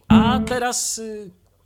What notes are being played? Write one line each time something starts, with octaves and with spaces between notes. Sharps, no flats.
A3